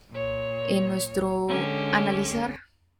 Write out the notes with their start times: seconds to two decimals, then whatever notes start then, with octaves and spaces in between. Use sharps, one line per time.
0.13 A#2 C#5
1.49 D3 G#3 C#4 G4 A4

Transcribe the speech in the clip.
En nuestro analizar